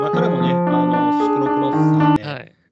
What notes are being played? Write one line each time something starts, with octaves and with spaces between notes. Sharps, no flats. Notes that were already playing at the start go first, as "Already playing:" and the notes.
Already playing: G#4
F3
F3
D4
D4
G#4
D4
D#3
D4